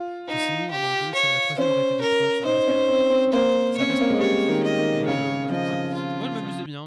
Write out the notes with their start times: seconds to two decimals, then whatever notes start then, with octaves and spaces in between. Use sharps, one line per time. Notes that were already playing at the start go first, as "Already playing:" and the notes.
Already playing: F4
0.28 D#4
0.71 G4
1.14 C#5
1.58 C#4 C5
2.01 A#4
2.45 D#4 C5
2.68 C#4
2.88 C4
3.10 C4
3.32 A#3 C5
3.77 C#4 C#5
3.90 C4
4.01 A#3
4.10 G#3
4.19 G3 C#5
4.48 D#3
4.63 D#5
4.78 D#3
5.07 C#3 C#5
5.50 F3 D#5
5.94 F4